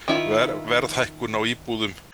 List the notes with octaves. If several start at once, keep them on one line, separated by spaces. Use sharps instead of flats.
D#3 E4 F4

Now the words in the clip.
ver, verðhækkun á íbúðum